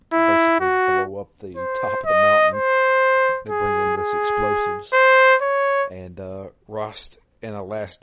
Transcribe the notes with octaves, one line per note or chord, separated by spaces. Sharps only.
E4
F#4
C5
D#5
C5
G#4
G#4
C5
C#5